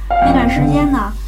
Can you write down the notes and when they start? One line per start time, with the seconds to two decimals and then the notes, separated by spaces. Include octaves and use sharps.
0.10 F5
0.21 F2 G5
0.56 D3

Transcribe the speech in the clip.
那段时间呢，